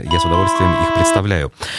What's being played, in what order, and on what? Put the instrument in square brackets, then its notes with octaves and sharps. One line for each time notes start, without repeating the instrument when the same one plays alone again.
[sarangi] E4 [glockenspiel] B5
[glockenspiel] C6
C#6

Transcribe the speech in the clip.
Я с удовольствием их представляю.